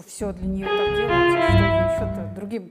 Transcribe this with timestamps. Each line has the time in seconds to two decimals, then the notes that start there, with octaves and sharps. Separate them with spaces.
0.20 F3
0.42 G3
0.64 G#4
0.86 C#3
1.09 C3 F4
1.38 E4
1.48 G2
1.53 F2
1.75 F2
1.98 G2